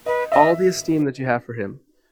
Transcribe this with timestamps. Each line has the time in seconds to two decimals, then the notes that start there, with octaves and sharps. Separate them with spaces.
0.06 B4 D#5
0.32 D#5 E5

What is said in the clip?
all the esteem that you have for him,